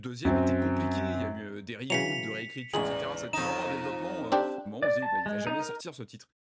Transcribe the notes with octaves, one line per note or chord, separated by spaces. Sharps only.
F#2 C4
C#3 E3 F#3 B6 C#7 F7
A1 E2 G#3 G#4 F#7
F2 D#4 E7
C4 D4 G4
D5
A5
G#3
D#4
A#4